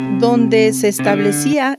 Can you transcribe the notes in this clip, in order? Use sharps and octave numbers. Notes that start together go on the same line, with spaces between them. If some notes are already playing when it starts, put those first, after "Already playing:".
Already playing: C3
C3
D3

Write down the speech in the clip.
donde se establecía